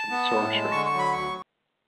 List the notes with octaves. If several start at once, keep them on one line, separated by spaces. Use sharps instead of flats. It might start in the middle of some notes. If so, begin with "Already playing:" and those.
Already playing: A5
B3
A2
G#3
D3 C#6
C#6
F#3
B5
D2 C#6